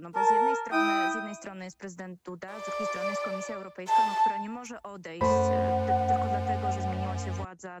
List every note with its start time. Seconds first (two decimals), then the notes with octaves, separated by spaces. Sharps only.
0.15 A#4 A5
0.72 E4 G5 D#6
2.54 D5
3.88 A5
5.21 F#2 A3 C5 F#5 B5